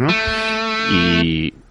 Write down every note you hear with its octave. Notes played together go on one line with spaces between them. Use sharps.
A3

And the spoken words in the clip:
¿no? Y,